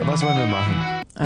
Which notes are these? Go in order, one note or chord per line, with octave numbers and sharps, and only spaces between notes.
E3
F#5
D#4
E4
E3
F#4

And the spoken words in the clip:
was wollen wir machen? Also